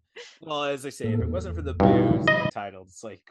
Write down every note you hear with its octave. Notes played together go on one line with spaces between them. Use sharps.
A2 A#3 A4
E2
B1 G2 E4
D#5 B5